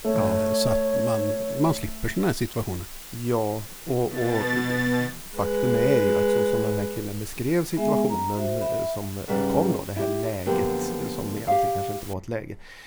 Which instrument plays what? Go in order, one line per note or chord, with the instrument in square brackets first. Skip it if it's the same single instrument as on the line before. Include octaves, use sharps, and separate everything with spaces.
[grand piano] A3 [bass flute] C#5
[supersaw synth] B2 A6
[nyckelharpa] G#3 B4
[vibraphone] G#3 B3 G#4 E5 G#5
A#5
F#4 C5 E5
E5 B5
[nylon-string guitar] D2 G#2 C#3 G3 B4 D5
E4 G4
F#2 D3 F3 A#3 B3 G4
G4 F5